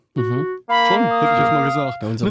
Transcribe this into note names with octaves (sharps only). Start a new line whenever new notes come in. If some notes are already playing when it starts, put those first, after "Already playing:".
F#4
A#3 F5 B5
D#6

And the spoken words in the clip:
Mhm. Schon, hätte ich jetzt mal gesagt. Ja, ne?